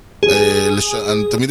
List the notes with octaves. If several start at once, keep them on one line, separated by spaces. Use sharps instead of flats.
G#4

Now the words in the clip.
אה, לש... תמיד